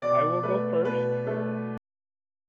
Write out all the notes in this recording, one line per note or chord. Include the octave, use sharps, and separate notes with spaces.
B2 D5
A3 B4
B2 B4
A3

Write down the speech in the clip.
I will go first.